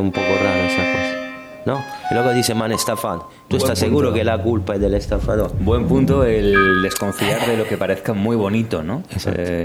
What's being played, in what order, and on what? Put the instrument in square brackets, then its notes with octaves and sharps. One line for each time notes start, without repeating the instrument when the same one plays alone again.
[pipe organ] C4 A5 D6 [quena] D#5
[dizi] G#5
F#5
[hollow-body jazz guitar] C6
F#2
[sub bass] A1
F1
G#1
G#2
F#1
F2
C#2
E3
D#3
D#2
F1
[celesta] D#6 G6 G#6 D7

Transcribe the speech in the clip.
un poco raro esa cosa. ¿no? Y luego dice, man, estafado. ¿Tú estás seguro que la culpa es del estafador? Buen punto el desconfiar de lo que parezca muy bonito, ¿no? Eh,